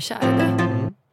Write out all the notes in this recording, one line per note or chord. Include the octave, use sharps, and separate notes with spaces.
A2 F3 C4
E4
F3 F4